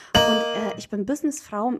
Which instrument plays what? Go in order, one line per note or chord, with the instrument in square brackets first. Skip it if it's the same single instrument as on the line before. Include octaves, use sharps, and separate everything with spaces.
[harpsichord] A#3 [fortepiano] D#5 [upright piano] F#7